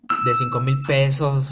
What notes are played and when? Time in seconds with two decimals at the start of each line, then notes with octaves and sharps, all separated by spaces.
0.10 E6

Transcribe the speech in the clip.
de 5 mil pesos.